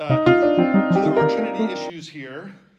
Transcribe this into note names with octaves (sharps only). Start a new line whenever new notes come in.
C3 D#4
C3 F4
D4
F3 C4
G3 D#4
F3
G4
D#3
D#3 A#4
A3
A3